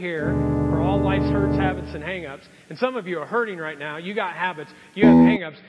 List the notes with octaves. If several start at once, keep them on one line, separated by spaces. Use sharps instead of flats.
D#2 B2 D3 G#3 D4
E2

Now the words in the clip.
here for all life's hurts, habits, and hangups. And some of you are hurting right now. You got habits. You have hangups.